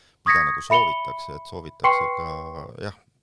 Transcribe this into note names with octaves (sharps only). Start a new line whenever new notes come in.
C#6 D#6 G#6 A#6 B6 C#7
E5 B5 C#7 F7 G7
B4 G5 C6 C#6 C7 C#7